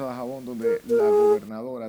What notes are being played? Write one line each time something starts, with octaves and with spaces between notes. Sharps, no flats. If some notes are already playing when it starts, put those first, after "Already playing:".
A#4
A#4
G#4